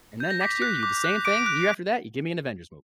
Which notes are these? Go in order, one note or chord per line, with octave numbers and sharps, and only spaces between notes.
G6
A#6
D6 B6
F#6
D6
F#6
D6 D7
F#6